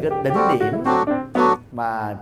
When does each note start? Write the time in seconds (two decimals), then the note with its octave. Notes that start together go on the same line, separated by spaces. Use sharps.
0.10 G4
0.30 G4
0.35 G3 C4 F#4 A4
0.48 G4
0.60 F#4
0.73 E4
0.85 F#3 A3 C4 D4 F#4
1.07 D4
1.10 C4
1.35 F#3 A3 B3 D4 F#4